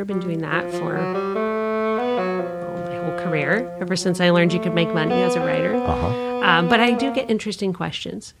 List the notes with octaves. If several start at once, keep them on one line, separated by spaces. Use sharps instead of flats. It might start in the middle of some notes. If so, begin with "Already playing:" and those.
G3
F3
F3
F#3
G3
A3
B3
F#3
F3
F3
F#3
G3
A3
B3
C4
B3
A#3